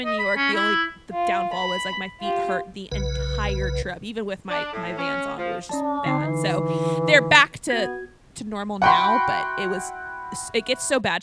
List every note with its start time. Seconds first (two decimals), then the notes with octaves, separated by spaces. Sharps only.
0.05 D#5
0.19 B5
0.36 C#4
0.53 E4
1.12 F4
1.53 B5
2.21 F4 G4
2.92 B1 C#3 B4
4.49 D4
4.72 A2
4.97 C#4
5.38 F3
5.69 C#4 D5 A5
6.06 D3 C4 D#4 C7
6.19 E3
7.70 B3 F#4 G#6
8.82 E4 F#4 F#5 G5 B5 C6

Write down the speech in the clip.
in new york the only the downfall was like my feet hurt the entire trip even with my my vans on it was just Aw, bad so they're back to to normal now but it was it gets so bad